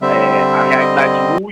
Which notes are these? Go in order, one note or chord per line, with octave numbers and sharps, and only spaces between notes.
D3 G3 C4 E5
D#5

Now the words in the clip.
é, a realidade nua